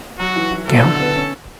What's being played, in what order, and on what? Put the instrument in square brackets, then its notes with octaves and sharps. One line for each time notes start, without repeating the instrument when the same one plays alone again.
[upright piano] F#3 [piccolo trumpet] F#4
[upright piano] E3
E3
[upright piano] B2 [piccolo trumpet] A4
[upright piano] D3
B3
C#4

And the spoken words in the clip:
Yeah.